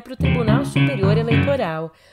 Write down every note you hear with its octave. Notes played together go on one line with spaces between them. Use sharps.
E2 C3
C#2
C#3
G#1
F#2 C#3